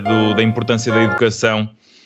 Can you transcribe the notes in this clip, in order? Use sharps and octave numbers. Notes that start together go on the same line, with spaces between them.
C#2 B2 A#3 F4 F5
A#2 F3 G#3 C#4 F4 C#5